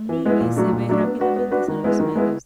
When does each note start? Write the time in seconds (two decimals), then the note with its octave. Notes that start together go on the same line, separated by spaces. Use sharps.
0.09 E3
0.25 G#3 B3 E4
0.41 A#2
0.56 F#3 A3 D4
0.72 A#2
0.89 F#3 A3 D4
1.04 B3
1.20 D4 F#4 B4
1.36 B3
1.51 D4 F#4 B4
1.68 D#3
1.84 G#3 B3 E4
2.00 D#3
2.15 G#3 B3 E4